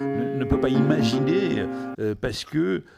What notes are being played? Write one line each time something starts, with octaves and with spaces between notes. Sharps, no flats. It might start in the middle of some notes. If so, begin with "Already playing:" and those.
Already playing: C#3
C3
A#2
A#2
C3